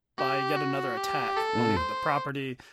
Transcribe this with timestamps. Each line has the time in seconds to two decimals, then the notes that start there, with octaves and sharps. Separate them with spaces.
0.18 G4
0.57 F#4
0.97 G4
1.37 A4
1.76 C5